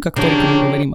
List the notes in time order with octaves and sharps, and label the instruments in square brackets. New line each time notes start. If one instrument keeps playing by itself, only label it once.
[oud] C#3 F3 [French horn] A#3 [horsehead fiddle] D4 [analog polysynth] G4 C#5 G5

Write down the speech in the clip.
как только мы говорим